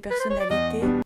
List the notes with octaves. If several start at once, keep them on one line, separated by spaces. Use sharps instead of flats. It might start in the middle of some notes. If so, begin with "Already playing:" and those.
B4
C5
C#5
D5
E2 D#5
B2 G3 B3 D4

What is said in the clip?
personnalités